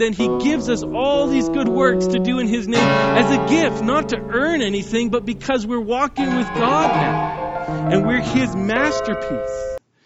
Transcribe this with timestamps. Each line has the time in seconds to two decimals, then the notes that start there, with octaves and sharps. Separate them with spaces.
0.19 B2
0.48 D#2
1.14 E3
1.65 F#3
2.74 C#3 G3 A3
6.17 F#3 G5
6.31 G#3
6.54 E2 G#4 A#4
6.67 G4
6.81 B3 A#4 B4 F5 G#5
6.93 D#3 G#3 F#5 A5
7.23 A5
7.38 C5
7.55 F5
7.68 D#3
7.87 E5
8.03 D2
8.26 A#2
8.76 G#4 C5 E5